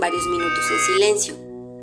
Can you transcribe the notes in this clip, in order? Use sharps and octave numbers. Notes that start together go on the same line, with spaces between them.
D#6 D7
D#6 G6 C#7 E7
D#6 E6 G#6 C7 C#7
D#6 E6 D#7 E7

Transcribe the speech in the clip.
varios minutos en silencio.